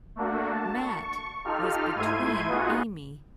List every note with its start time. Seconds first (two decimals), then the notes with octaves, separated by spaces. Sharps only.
0.16 A3 A#3 D4 F#4
0.52 A5
0.84 C#6
1.44 D#4 F4 G4 A4 F6
1.95 G#2 A3 E4 C6 G#6 D#7
2.47 B3 D#4 F4 F#4 G#4 F#5